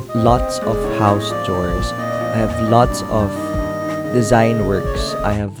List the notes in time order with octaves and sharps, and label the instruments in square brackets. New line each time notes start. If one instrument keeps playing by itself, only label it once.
[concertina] D#5
[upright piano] C4
C4
[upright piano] G#3 [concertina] D5
[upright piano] A2 [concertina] C#5
[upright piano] G#3 [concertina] D#5
[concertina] D#5
[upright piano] F3 [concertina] D5
[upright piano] F3
A#2
[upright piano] A#2 [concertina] D#5
[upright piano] F3
A#2
[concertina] D#5
[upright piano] F#3 [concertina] D5
[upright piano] G2
G2
[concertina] D5
[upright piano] D#3 [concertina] D#5
[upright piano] G2
D#3
[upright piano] C#3 [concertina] D#5
[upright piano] C#3
C#3
[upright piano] C#3 [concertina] D5
[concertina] C#5
[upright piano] A3 [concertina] D5
[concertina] D#5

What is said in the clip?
lots of house chores. I have lots of design works. I have